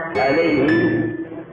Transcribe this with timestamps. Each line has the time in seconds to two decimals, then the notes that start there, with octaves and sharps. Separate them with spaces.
0.15 G#4 C5 C#7
0.68 G1 A#2 A6